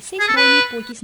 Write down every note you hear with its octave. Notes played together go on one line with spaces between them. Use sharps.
G#4
A4
B4